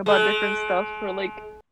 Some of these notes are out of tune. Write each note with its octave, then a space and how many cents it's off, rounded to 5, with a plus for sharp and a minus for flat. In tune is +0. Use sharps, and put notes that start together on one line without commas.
G#3 +45